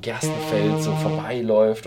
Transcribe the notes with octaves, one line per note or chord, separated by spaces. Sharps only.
D#3